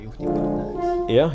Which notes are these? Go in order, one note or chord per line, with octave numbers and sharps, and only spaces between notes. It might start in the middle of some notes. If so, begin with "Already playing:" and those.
D3 F3 G#3 F4
F4